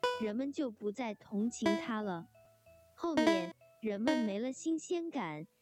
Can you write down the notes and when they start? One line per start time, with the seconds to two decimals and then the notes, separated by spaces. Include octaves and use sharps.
0.03 B4
1.66 E4
3.17 D#4
3.27 E4
4.07 D#4